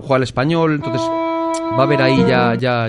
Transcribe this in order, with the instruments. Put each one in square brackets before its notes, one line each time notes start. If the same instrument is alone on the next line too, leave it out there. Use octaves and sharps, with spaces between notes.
[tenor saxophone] E4
[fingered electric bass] F#3 [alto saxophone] A#3 [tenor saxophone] A#4